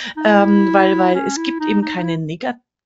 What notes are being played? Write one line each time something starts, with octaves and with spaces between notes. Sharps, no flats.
D#4
E4
C#4
E4
D#4
D#4
D#4
E4